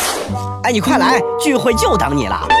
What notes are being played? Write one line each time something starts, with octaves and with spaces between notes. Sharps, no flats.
C4
A#4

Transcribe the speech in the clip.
哎，你快来，聚会就等你了。